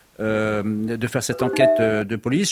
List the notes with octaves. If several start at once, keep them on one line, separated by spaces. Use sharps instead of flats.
B4
G4
C5
D#4
E5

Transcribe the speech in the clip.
faire cette enquête de police?